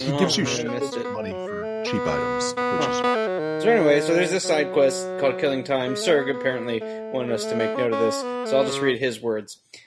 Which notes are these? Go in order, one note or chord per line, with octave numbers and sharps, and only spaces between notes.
D#3
C#3
C#3
D#3
C#4
C#4
B3
B3
A3
F#3
G#3
A3
B3
B3
B3
A3
F#3
D#3
F#3
G#3
A3
B3
B3
A3
G#3
A3
A3
C#4
C#4
B3
A3
C#3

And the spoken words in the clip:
He Oh, gives you man, I of money for cheap items, which Huh. is awesome. So anyway, so there's this side quest called Killing Time. Serg apparently wanted us to make note of this, so I'll just read his words.